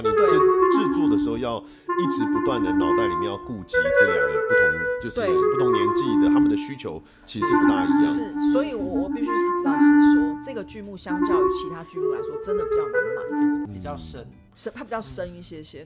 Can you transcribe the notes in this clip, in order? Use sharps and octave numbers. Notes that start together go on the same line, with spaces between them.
A4
G#4
F#4
F#4
F#4
F4
C#4
D4
F4
C#4
D4
F4
D4
D4
F4
B4
C#5
B4
A4
B4
A4
B4
F#4
G#4
F#4
F4
F4
D4
F4
D4
C#4
C#4
D4
D4
C#4
C#4
D4
F4
C#4
D4
D4
F4
F#4
F#4
G#4
A4
A4
G#4
A4
G#4
B4
A4
D4